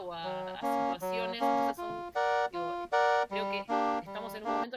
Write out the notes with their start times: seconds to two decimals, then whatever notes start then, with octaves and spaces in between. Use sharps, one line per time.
0.24 F#3
0.62 A#3 C#4
1.01 F#3
1.40 A#3 C#4
1.78 F4
2.15 A#4 D5 F#5
2.54 F4
2.92 A#4 D5 F#5
3.31 G3
3.69 A#3 D4 G4
4.06 G3
4.44 A#3 D4 G4